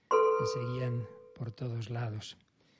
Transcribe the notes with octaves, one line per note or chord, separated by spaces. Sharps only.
A4 B4 C6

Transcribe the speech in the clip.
Le seguían por todos lados.